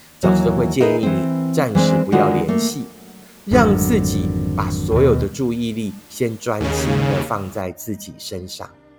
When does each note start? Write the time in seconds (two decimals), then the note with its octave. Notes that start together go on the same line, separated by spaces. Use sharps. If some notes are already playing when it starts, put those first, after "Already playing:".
0.23 D#2 E3 F#3 F#4
0.80 D#4 G#4 A#4 B4 D#5 E5
1.03 E3 C4
1.75 E3 G#3 C4 D4
2.12 D3 D#3 G#3 F4 F#4
2.48 A3 A#3
3.52 G#1 F2 D3 F#3
4.92 D#2 B2
6.60 D#2 C#3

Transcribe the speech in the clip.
饺子都会建议你暂时不要联系，让自己把所有的注意力先专心的放在自己身上，